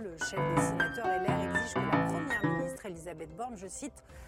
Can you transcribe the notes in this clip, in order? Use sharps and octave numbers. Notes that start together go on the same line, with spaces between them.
F#6
G1
A1
G6
F#4
F2
A6
C2
A1
A#6
E3
C4